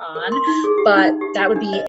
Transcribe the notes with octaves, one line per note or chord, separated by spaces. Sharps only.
A#4
C6
D#4
G#4
G4
D#4
G4
G4
D4
D#5